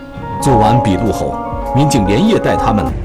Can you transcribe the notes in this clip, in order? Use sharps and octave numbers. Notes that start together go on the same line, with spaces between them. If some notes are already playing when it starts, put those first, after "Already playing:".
A#4
C#4
B3
D3
F5
A#3
C#5
C#3
B4
C#5
G#4
C4